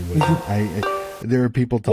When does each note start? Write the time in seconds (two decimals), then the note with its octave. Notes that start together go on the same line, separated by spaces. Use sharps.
0.21 F3 A#5
0.83 G4 D5